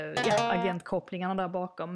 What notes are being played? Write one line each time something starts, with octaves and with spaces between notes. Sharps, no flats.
B3
A#3
G#3
A#3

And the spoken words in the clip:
ja, agentkopplingarna där bakom.